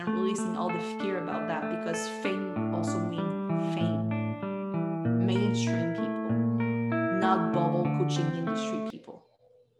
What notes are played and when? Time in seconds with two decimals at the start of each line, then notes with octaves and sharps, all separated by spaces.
0.07 A3
0.38 A3
0.69 A4
1.00 D4
1.32 A3
1.62 A3
1.94 A4
2.25 D4
2.56 A2
2.87 D4
3.18 G3
3.50 E3
3.80 A2
4.11 D4
4.43 G3
4.74 E3
5.05 A#2
5.36 A#4
5.67 E4
5.98 A3
6.29 A#2
6.60 A#4
6.92 E4
7.22 A3
7.53 D3
7.85 D3
8.16 C4
8.47 A3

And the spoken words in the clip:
I'm releasing all the fear about that because fame also means fame. Mainstream people, not bubble coaching industry people.